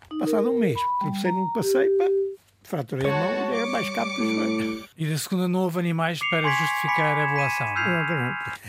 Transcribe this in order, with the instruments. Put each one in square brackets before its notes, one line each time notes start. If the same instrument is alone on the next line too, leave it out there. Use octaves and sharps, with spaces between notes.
[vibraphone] D#4
A#4
B5
G3
A#5
G4
[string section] G#3 F#4 A5 [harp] C#5
[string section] G3 D6 C#7
[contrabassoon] A2
[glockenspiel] D6 C7 C#7 F7
G#5 C6 C#6 G#6 B6 D7
G#5 B5 D6 B6 C#7
G#6 E7
B6 C#7 D#7 E7
E6 F6 G6 G#6 C7 F7